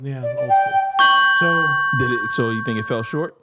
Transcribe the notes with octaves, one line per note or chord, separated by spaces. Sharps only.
D5
D5
G5
C#6 G6 F#7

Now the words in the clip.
Yeah, old school. So Did it? So you think it fell short?